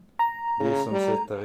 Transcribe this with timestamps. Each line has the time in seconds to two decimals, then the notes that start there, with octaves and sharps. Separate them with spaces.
0.19 A#5
0.60 C#3
0.92 G3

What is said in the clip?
de som sitter